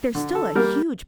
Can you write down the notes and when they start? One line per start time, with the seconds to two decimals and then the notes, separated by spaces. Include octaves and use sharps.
0.15 D3
0.35 A4
0.55 G3 A#3 A#4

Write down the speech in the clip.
there's still a huge